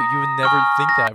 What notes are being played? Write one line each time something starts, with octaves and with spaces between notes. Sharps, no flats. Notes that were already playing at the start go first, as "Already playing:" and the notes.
Already playing: A#5 D#6 A#6
G#5 C#6 F6
A#6